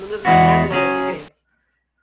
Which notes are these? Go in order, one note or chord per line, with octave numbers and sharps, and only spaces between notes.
E2 E3 G#3 B3 F#4
F#3 C#4 G#4